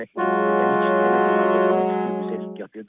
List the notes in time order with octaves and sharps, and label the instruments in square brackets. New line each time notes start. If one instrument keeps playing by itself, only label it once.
[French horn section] F#3 G#3 [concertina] F4 F#4